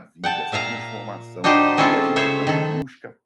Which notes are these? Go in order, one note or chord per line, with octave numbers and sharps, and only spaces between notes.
F#5 G5 A5
A#2 E5 F5 A#5
D4 D#4 F#4 G4 C5 D#5
G#3 C4 C#4 E4 F4 A4
C#3 C5 C#5 E5
D#3 A4